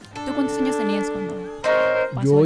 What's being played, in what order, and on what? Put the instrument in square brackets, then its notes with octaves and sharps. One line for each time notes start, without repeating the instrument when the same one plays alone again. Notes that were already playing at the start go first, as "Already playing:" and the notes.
[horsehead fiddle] D4 [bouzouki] A4
[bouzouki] C4 D#4 C#5 [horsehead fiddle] A#4 C5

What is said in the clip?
¿Tú cuántos años tenías cuando Yo esto?